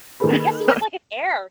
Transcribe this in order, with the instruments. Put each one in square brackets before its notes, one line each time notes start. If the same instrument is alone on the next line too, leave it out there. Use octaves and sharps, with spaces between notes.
[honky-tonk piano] D#3 A#3 G#4 A4 B4 B5